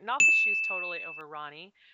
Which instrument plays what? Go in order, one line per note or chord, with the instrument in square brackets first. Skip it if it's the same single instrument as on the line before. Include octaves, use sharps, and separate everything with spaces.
[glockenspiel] E7